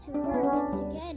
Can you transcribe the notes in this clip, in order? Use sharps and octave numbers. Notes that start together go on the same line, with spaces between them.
D4
C#4
B3
C#4
D4
G3